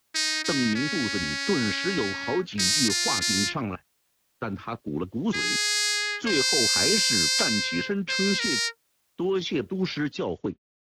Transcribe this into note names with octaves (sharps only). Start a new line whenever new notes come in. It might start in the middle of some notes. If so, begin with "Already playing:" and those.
D#4
D#4
C#4
D#4
F4
F4
G#4
C5
C5
A#4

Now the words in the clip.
邓明肚子里顿时有好几句话顶上来，但他鼓了鼓嘴，最后还是站起身称谢：“多谢都师教诲，